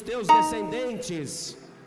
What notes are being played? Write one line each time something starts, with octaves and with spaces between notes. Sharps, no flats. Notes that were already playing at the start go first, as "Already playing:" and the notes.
D#4 A#5